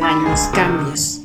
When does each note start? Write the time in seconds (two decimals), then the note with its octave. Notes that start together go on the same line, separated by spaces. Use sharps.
0.01 B5 D6 E6 A6
0.24 C#2 G#4
0.53 C3 D#3 D#4 D#6